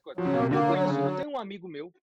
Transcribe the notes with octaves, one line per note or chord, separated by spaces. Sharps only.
F3 F#3
C#3
B2 A#3
C3
D3 A#3
F#3
C#3
F#3